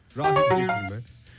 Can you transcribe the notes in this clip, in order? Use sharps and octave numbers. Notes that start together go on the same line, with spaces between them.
G4
C#5
F#3
F5